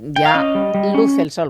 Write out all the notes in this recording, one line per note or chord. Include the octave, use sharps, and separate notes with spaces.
G5
F5
C#4 D#5
G3
G3
C#4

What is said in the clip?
ya luce el sol.